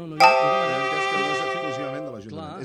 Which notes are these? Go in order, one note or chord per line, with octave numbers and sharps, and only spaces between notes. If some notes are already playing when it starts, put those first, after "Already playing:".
G4 C5 E5 G5 A5 D#6